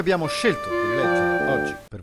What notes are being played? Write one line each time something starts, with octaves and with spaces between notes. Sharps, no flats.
D5
F4
F3 G5
D2